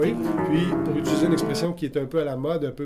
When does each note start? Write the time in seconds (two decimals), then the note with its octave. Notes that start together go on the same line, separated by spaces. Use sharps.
0.03 A#2 E3
0.14 A#2
0.20 G#2 E3
0.37 F#2 E3
0.54 C#3
0.72 G2 E3
0.88 E3
1.06 G#2 G3
1.23 E3
1.41 A3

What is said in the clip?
Oui, puis pour utiliser une expression qui est un peu à la mode, un peu